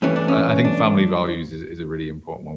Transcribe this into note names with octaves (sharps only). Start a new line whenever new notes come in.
G2 E3 A3 C#4
D4
C#4
D4